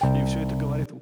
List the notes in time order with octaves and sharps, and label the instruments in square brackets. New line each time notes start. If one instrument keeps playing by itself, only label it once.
[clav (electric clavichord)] C2 G5